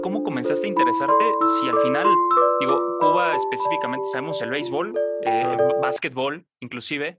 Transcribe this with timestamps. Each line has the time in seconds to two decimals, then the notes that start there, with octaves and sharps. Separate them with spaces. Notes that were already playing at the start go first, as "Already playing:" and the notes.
Already playing: D4 F4 A4 C5
0.13 D4
0.45 F4 A4 C5
0.76 E4 B5
1.08 A4 D5 C6
1.41 E4 E6
1.73 A4 D5 D6
2.05 F4 C6
2.31 E6
2.37 B4 D5 D6
2.69 F4 D6
3.01 B4 D5 B5
3.33 G4 A5
3.60 B5
3.65 D5 A5
3.97 G4
4.30 D5
4.62 F4
4.94 A4 D5
5.26 F4 G5
5.59 A4 D5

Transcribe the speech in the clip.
¿Cómo comenzaste a interesarte? Si al final, digo, Cuba específicamente sabemos el béisbol, eh, básquetbol, inclusive.